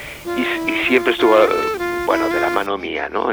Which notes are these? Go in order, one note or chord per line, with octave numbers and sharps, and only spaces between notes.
F4
E4
F4
F4
A4
G4
F4
E4
F4